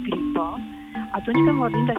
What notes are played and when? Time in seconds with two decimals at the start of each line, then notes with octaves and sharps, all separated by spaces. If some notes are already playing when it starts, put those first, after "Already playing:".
Already playing: B3
0.17 D4
0.56 A3
0.95 A3
1.34 D3 E4
1.74 D3